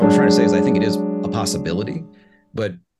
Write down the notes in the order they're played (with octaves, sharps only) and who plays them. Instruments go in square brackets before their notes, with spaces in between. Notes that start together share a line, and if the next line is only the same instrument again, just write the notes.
[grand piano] F#3 G#3 D4 G#4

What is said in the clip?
What I'm trying to say is I think it is a possibility, but